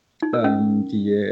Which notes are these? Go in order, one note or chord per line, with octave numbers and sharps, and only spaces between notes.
D#4
A#4
C#4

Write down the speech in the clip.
ähm, die